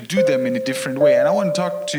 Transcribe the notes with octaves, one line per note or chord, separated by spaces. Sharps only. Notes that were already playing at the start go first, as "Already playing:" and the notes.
C5
D5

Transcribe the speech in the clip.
do them in a different way. And I want to talk to